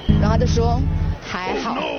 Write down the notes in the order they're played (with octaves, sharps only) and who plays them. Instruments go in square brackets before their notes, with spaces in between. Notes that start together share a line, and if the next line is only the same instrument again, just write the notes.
[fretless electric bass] D1 F2 D#3 G#3